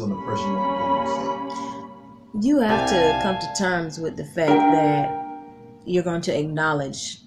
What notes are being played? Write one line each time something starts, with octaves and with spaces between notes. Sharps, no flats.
G3 A#3 C#4 B5
C2 G3 F5 G#5 A5
D4 A#4 G5